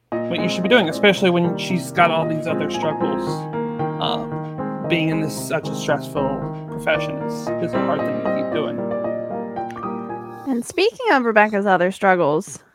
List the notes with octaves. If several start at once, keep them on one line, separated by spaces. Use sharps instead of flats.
A#2 D#5
G#3 C4 D#5
A#2 D#5
G#3 C4 D5
C3
D#3 G3 A#3
C3
D#3 G3 A#3
A#2 D#5
F3 G#3 C4
A#2 G#5
A#5
G#5
F3 G#3 C4
D#3
A#3
D#3 G5
A#3
D#3
G#3 C4
D#3 D#5
G#3 C4
C3
D#3 G#3 C4
C3
D#3 G#3 C4
D#3
A#3
D#3 D5
A#3
A#2 D#5
G3 C4
A#2 D#5
G3 C4 D#5
A#2 D5
G3 A#3 D5
D5
A#2 D#5
G3 A#3 F5
A#2 G5
D6
G3 A#3 D#6
A#2 G#5